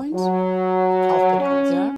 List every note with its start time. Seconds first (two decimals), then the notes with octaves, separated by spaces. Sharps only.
0.14 F#3
1.39 C#4